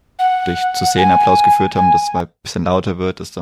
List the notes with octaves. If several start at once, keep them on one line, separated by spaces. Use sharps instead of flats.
F#5
F#5
G#5
G#5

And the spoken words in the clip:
durch zu sehen Applaus geführt haben, dass es mal ein bisschen lauter wird, dass da